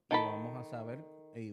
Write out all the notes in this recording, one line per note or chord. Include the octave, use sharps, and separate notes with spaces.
D#3 A4 A5 B5